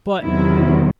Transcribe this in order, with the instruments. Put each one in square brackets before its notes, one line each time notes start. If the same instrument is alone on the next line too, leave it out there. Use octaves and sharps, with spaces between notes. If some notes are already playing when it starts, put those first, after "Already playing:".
[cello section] E2 C3 D#3 F#3 E4